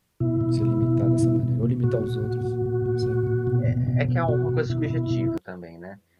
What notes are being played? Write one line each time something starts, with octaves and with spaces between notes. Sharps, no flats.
B2 E4
B2
B2
B2
B2
B2
B2
B2
A#2 F#4
A#2
A#2
A#2
A#2
A#2
A#2
A#2
B2
B2
B2
B2
B2 F#4
B2
B2 E4
D#4
B2 E4
B2